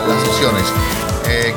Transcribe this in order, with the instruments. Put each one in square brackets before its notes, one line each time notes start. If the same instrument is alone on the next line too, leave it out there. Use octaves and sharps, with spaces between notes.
[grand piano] A3 E4 A4 [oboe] C5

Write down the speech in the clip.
las opciones. Eh,